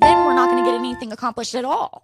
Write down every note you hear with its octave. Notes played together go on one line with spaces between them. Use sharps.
F4 A5